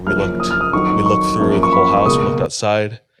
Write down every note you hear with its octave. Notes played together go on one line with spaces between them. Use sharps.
F#1 F#2 C#3 F3 A#3 F6
D#6
F6
D#6
F2 D#3 F#3 C#6
C#6
F#2 F3 A#3
C#6
B5
C#6
C#2 B2 A#3 D#6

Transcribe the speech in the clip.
We looked we looked through the whole house, we looked outside,